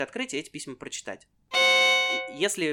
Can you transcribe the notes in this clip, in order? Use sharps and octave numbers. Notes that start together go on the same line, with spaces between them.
C5 F#5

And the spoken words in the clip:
открыть и эти письма прочитать. Если